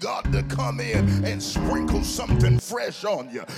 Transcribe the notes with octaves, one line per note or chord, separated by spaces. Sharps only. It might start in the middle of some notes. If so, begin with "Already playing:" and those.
C#3
G2 E4
D#2
C#4
D2 B2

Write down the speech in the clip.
God to come in and sprinkle something fresh on you.